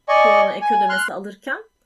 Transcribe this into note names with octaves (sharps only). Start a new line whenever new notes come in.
D5 D#5 G#5 C#6
G#5
C6 F6 F#6